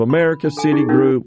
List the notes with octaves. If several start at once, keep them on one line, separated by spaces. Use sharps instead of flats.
B5
D4
A4 G#5
D#4 E4 G4 G#4 D5
C#4 D#4 F4 A#4